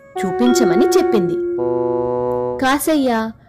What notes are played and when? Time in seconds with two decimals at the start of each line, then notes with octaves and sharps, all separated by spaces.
0.16 F#4
0.46 F4
1.58 B2